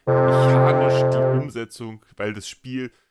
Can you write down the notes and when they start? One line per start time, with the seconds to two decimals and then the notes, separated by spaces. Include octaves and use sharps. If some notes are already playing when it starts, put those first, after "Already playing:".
0.07 F2 C3